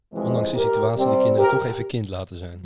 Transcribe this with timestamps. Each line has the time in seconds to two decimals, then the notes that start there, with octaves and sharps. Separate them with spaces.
0.12 F2 C3 E3 G#3
0.54 G4 A#4
0.96 C3 G3 C4
1.38 G4 A#4